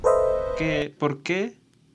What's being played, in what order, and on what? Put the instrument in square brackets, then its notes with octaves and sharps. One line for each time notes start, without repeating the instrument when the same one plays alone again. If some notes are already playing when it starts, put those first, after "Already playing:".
[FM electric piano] A4 B4 C5 D#5 E5